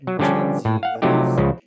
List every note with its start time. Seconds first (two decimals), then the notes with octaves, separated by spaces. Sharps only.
0.07 F#3
0.19 D3 F3 G3 C#4 D4
0.65 A2
0.83 F5 F#5
1.02 C3 F3 F#3 A3 D#4 G4
1.38 C#2 C#3 F3